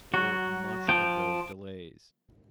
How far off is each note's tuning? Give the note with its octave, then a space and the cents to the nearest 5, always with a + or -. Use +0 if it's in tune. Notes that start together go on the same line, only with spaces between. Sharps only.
F#3 +15 F#4 +0
F3 +0 G5 +0